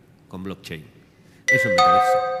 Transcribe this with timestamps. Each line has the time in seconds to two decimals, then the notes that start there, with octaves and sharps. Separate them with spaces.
1.48 C5 B6
1.78 F#5 D#6